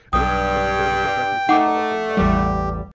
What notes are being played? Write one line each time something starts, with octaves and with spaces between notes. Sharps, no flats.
B1 G2 G5 D#6
A3 D#4 F#5 D6
A1 E2 G3 G4